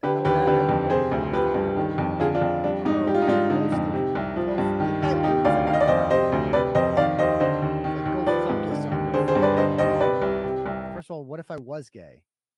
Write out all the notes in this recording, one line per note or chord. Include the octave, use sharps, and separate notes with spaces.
D3 G4 B4
D#2 G4 B4
D3 G4 B4
F2
C3 G#4 C5
D2
F3 G4 B4
G2
D#3
F2
D3 F4 G#4
D4 F4
F2
G3 D4
G#2 D#4
G3 G4
F4
D#4
G#2 D4 F4
D3 D#4
F2
C3
C2
F3
G2
D#3
D#2
F4
C3 D#4 G4
D2 D5 F5
D#3 F5
D#5
D5
F2 C5 D#5
C3 C5 D#5
D2
C3 B4 D5
F2 C5 D#5
D#3 D5 F5
D#2 C5 D#5
D3 C5 D#5
D#2
D#3
D#2
F3 B4 D5
G#2
D3
D#2
D3 G#4 C5
G#4 C5
G2
B4 D5
D3 C5 D#5
D#2 C5 D#5
C3 B4 D5
C2
C3
C2